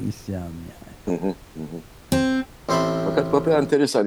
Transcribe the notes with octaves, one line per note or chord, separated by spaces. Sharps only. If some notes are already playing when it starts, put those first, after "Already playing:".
C4
A1 C4 C5 E5 A5 B5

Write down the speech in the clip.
isyanı yani. Hı hı hı. Fakat Papa enteresan,